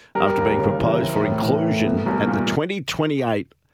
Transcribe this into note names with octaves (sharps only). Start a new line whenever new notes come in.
G3 A#4
D#2
C#3
E3
C4
A2
E3
A3
B3
C2
A#2